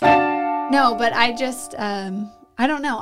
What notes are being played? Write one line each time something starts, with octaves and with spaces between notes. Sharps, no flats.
D4 F#4 F5 A5 A6 E7